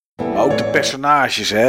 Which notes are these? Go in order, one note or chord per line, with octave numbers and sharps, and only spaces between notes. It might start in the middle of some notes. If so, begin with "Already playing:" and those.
E3 G3 B3 E4 A4
D5
A2 E3 G#3 C#5